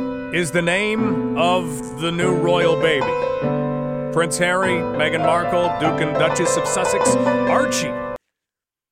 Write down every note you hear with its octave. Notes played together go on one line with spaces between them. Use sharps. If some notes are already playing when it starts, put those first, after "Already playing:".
Already playing: C3 G3 C4 B4
B2 A3 C4
D3 A3 C4
C5
C5
B4
C5
D3 G3 B3
A2 G3 B3 B4
C5
F5
C5 E5
D5 F5
F5 A5
D3 G3 C4 E5 G5
C5 E5
B4 D5
C5
B4
B4
B4
B2 G3 C4 C5
B4 D5
C5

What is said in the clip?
is the name of the new royal baby. Prince Harry, Meghan Markle, Duke and Duchess of Sussex, Archie.